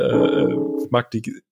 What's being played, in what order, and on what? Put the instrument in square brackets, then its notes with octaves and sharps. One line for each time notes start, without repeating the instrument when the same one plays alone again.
[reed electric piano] C#4 D#4 G#4 A4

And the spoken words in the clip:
Äh, äh mag die